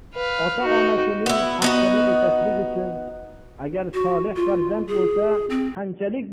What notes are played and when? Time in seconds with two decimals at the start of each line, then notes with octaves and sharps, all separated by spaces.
0.15 B4 F5
0.62 D#4 F#4
1.26 B3 E4
1.62 B3 D#4 F#4
3.94 F#4
4.36 F4
4.87 G#4
5.50 C4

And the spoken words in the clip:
ota onasining haqqini o'tashlik uchun agar solih farzand bo'lsa qanchalik